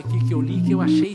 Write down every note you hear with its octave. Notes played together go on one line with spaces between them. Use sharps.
A#2
C4
C4
F3
C4
D#4